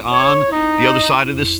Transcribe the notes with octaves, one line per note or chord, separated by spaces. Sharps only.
C#5
D#4